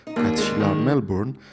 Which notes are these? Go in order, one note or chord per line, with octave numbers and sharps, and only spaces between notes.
D#4
D#2 A#3 D4
G#3
D#3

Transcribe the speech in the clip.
ca și la Melbourne,